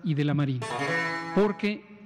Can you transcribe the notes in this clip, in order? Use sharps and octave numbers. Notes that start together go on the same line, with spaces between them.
A3
A#2
C#3
E3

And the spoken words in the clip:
y de la Marina, porque